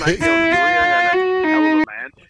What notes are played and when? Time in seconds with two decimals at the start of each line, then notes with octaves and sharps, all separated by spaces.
0.22 E4
0.52 F4
1.13 F#4
1.44 D#4